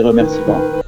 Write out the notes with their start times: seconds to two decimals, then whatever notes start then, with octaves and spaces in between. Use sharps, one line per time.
0.11 A#4
0.20 D#3 B4
0.47 D#3